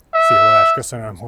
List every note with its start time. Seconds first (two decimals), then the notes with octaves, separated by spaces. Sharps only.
0.14 E5